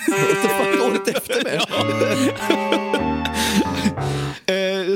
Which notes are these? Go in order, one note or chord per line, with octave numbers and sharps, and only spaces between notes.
G3
A2 D4 G#4 C#5
G#3 G4 C#5 A5
D#2 C#4
F2 C#3 G3
C#2 D3 F#4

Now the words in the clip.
What the fuck, året efter med? Eh,